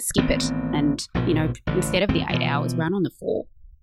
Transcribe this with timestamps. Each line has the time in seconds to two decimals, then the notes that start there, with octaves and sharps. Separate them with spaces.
0.17 A1 D#3 B3 C4
1.14 A#1 G#2 B2 F3
1.67 A1 D3
2.09 G#1 D#2 G#3 C4
2.29 B2 E3 F3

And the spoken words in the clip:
skip it and, you know, instead of the eight hours, run on the four.